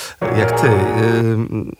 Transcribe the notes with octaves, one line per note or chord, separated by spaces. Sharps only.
A#2 F#3 C#5
A#4
G#4
G#4
F#4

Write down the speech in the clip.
jak ty. E,